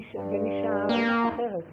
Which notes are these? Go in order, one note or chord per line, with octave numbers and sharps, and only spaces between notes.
G2
A#3